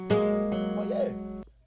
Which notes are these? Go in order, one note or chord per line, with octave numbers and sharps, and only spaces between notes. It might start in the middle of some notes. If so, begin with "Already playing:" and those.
Already playing: F#3
G#3 A#3
F#3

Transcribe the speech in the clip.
But yeah,